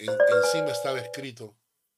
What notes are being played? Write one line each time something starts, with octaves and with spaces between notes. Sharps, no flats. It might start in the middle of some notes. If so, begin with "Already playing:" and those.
C5
D5
B4
G#5